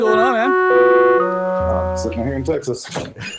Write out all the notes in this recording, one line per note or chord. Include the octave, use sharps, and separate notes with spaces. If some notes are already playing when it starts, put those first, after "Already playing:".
F#4
F#4
F4 B4
F#3 D#6
E2